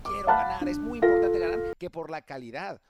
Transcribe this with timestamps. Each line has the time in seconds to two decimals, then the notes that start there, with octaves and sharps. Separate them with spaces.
0.05 D6
0.27 F5 F#5 A5 B5 F#6
0.61 D4
1.02 F4 A4 F5 A#6